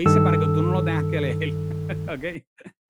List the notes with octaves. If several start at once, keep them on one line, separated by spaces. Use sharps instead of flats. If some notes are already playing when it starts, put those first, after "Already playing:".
G2 D#3 A4 E6